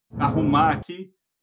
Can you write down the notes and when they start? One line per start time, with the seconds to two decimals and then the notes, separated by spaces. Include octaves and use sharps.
0.15 A1 E2 C3 G#3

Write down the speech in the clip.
arrumar aqui